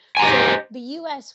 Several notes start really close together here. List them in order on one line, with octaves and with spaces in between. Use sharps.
G#5 A#5 G4 D#5 C5